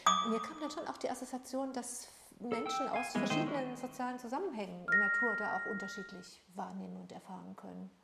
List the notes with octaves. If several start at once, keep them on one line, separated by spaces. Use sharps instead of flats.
D6 D#6
A4
G5 E6
F5 G#5
E3 G3 G#3 B3 G#4
D#3 A3 C5 D#5 G5
E3 C#4 D4 E4
F6 A#6